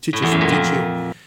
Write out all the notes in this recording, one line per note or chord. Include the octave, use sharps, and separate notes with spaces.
A2
E2
F#2
A#2
F2